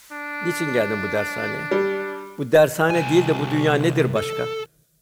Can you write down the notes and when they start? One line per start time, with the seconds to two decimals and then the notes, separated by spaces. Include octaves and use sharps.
0.12 D4
1.71 G3
2.90 C2 G#5
4.16 A4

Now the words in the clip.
Niçin geldin bu dershaneye? Bu dershane değil de bu dünya nedir başka?